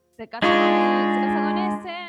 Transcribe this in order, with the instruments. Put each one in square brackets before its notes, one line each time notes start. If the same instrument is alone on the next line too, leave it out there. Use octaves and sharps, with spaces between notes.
[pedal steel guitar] G#3 D4 G#4 [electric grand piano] D#4 F4 C#6